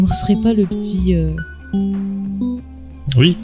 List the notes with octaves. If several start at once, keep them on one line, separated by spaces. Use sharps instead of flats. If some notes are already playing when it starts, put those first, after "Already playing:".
F#5
A3
G#3
C2
F#6
G3
B3